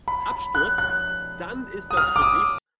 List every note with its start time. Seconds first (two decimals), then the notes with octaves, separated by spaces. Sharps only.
0.08 B5
0.31 B5
0.55 F#6
0.78 F#6
1.91 D#6
1.97 F6
2.16 D6
2.22 D#6